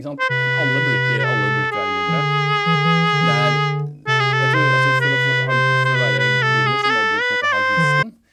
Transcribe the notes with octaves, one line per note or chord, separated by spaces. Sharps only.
C5
C3 B4
B4
A4
G#4
E3
D3
E3
D3
E3
D3
E3
D3
C3 A4
G#4
A4
C5
B4
C5
C5
B4
B4
A4
G#4
G#4
A4
B4
D5
C5
E3
D3